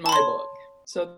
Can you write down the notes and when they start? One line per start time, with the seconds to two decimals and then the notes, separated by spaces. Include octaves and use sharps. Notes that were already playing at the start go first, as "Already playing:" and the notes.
0.06 A5
0.09 B5
0.12 C6
0.16 C#5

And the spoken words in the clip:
my book. So